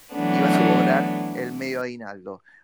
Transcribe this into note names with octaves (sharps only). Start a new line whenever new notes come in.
E3 F#3 A3 B3 D4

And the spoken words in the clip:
iban a Sí. cobrar el medio aguinaldo.